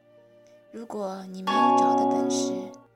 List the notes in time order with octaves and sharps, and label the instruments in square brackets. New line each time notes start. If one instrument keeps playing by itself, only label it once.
[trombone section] B2 C#4 [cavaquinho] C#5 G#5 A5